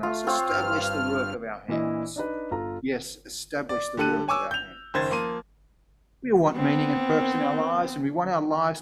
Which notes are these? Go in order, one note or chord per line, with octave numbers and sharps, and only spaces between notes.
A3 F4
C4 F4 C#5
G2 F6
A#2 E3 D4 E4 D#5
D4 D#4 B4
G1 F4 A4 A#5
D5
D3 G3 A4 F#6 D#7
C#5 G#5 C#6 D6 E6
G6 F7
F#1 D#3 C5 G#6 A6
F3 A#3 C6 D#7
B3 C4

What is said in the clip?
us, establish the work of our hands. Yes, establish the work of our hands. We all want meaning and purpose in our lives, and we want our lives